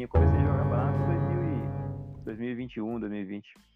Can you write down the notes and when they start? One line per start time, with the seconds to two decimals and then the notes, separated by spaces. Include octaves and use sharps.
0.15 G1 E2 C#3